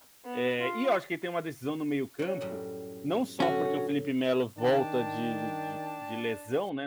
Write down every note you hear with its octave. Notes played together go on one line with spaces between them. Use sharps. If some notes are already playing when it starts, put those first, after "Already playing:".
B3
F4
F#3 C#4
F#2 A2 G3
A2 D3 F#3 C#4 F#4
D#3 D4 G5 A5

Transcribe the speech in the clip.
É, e eu acho que tem uma decisão no meio-campo não só porque o Felipe Melo volta de, de, de, lesão, né?